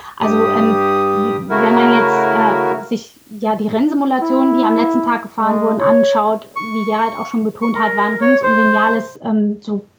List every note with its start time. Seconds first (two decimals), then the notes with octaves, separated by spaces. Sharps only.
0.21 G2 G4 D#6
1.50 C#3 A3 E4 F#4 A#4
4.21 E4
5.40 G#3
5.80 C#5
6.56 C#6
7.62 C#6
7.75 A#4
8.21 C#5
8.43 C5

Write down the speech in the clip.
Also ähm, wenn man jetzt äh, sich ja die Rennsimulationen, die am letzten Tag gefahren wurden, anschaut, wie Gerald auch schon betont hat, waren Rins und Vinales ähm, so